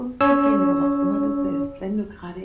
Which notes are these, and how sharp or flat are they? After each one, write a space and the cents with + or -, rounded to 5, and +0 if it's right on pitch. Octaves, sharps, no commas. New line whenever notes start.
C#4 +35 C#5 -5 E6 +0